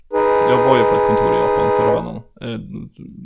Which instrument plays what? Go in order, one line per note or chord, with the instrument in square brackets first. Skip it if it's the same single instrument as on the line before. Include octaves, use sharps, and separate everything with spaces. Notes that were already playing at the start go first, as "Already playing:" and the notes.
[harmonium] D#4 G#4 B4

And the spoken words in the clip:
Jag var ju på ett kontor i Japan förra vändan eh,